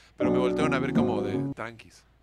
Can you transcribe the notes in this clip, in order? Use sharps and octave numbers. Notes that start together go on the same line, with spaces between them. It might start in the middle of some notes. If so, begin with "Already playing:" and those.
B1 B2 F#3 D4
E2 C#3 F#3
G#1 G#2 F#3
C#3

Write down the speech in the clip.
Pero me voltearon a ver como de tranquis.